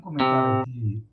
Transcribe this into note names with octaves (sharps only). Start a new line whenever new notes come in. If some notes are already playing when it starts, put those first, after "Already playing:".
C3